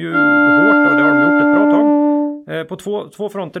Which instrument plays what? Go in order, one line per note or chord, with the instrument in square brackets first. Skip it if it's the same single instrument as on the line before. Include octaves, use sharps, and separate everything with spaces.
[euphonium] D4 [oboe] F5
[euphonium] D4